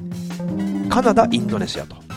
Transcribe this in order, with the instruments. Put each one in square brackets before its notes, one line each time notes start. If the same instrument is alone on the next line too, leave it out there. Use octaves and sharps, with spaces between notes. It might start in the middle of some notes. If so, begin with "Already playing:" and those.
Already playing: [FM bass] F3
F3
[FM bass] G3 [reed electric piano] D#4
[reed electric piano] D4
C4
[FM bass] F3 [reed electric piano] A#3
[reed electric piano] G#3